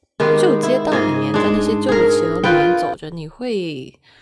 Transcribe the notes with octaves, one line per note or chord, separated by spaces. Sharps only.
D#3 G#3 B3 G4
E4
G#2 G#4 D#5
G#3 D4
G#4 A#4
F4 B4 G5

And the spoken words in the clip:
旧街道里面，在那些旧的骑楼里面走着，你会